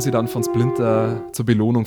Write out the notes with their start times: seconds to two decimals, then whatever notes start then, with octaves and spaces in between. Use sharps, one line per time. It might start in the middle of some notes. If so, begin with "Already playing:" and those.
Already playing: E4 F#4
0.35 F4 G4
0.83 F2 C#3 F#3 F4 G4